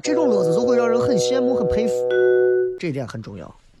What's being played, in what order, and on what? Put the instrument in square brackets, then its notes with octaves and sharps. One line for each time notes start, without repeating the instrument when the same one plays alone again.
[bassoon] B2
[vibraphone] F#4